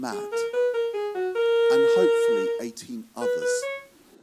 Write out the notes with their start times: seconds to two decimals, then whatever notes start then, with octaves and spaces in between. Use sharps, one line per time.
0.12 G#4
0.32 A#4
0.54 B4
0.74 A#4
0.94 G#4
1.14 F#4
1.35 A#4
3.21 B4
3.41 B4
3.62 C#5